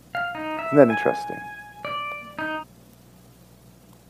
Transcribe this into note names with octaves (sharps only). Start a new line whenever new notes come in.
F5
D#4
E5
G#5
D5
D#4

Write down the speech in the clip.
Isn't that interesting?